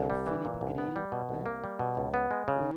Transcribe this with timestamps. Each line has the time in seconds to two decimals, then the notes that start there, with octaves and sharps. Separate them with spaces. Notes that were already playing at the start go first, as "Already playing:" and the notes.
Already playing: C2
0.10 G3
0.27 E3
0.45 A#2
0.61 C2
0.78 B3
0.96 G3
1.12 B2
1.29 C2
1.46 A#3
1.64 G3
1.79 B2
1.97 C#2
2.14 B3
2.31 G#3
2.48 C#3